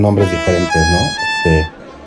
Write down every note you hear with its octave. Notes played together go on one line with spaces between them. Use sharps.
E4
G#5
A5